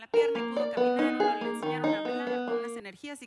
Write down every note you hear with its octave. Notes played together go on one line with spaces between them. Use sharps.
A#4
A#3
D5
B3
D#4
G#4
A#3
D#3
D#4
B3
B3
A#3